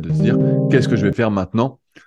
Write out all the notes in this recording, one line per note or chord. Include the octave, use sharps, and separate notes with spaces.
D#3
G3
C4
C#3
C#3